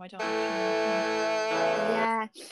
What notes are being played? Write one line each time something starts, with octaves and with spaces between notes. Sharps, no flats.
A2 E3 A3
E2 C#3 E3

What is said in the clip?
I don't actually know her fun. Yeah.